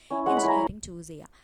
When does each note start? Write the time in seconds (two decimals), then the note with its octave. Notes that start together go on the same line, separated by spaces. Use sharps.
0.10 C#4 E4
0.26 G#3 F#5
0.37 B5
0.43 C#4 E4 A#5